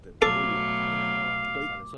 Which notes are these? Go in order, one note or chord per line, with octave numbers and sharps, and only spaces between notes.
B2 F#3 A3 A4 F5 D6